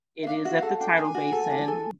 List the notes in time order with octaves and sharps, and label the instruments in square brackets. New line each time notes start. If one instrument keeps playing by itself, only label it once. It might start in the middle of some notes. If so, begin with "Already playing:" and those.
[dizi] E5
[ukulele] D4 [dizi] F5
[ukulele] F#4 [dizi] E5
[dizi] F5
[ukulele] A4 [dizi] F#5
[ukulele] D4 [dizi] G5
[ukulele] D4 [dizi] G#5
[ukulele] F#4
A4
D4
A4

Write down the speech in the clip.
It is at the tidal basin, Mhm.